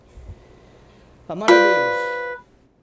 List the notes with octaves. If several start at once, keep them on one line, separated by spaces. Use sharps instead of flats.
F4 B4 C5 D5